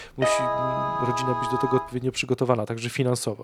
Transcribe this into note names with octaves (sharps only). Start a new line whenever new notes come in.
E4 G#4 D#5 D#6